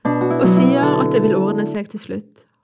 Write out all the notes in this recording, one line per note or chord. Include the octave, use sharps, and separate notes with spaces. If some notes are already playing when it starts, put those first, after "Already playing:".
B2 D4
F#4
E4
F#3 B3
E4
D3 A4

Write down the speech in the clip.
og sier at det vil ordne seg til slutt.